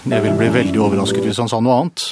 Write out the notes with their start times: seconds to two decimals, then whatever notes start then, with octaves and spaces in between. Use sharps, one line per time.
0.12 G3 E5
0.27 E3 E5
0.44 F#2 D5
0.60 F#2
0.75 A2
0.92 G3
1.08 G3 B4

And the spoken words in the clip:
Jeg vil bli veldig overrasket hvis han sa noe annet.